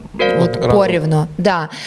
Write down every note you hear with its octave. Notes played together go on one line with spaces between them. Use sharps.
F#4 A#4 C5 D5 F5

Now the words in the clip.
от, разом. порівно. Да.